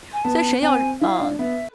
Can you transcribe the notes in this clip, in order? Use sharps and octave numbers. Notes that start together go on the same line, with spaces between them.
G#5
B3 A5
C4 G#5
E4 F5
D4
B3 E5